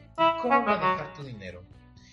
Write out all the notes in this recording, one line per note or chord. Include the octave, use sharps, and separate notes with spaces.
E4
C#4
G#3
F#3